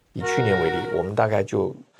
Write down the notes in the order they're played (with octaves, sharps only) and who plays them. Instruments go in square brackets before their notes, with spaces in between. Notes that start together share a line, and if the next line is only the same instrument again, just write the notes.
[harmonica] F#4 [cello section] A#4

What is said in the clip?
以去年为例，我们大概就